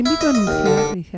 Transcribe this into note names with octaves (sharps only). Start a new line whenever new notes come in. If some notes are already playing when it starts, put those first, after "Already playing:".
E4
D#5
D#5
D#2
D3
D3